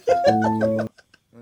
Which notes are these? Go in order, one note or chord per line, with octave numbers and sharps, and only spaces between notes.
F5
A2 A3 F#5
A5
C#5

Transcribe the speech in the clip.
れは